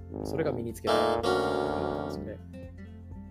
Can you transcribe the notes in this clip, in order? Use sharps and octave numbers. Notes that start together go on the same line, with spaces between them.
G#1
A#2 A3 A#3 D#4
D2 A#3 C#4 F#4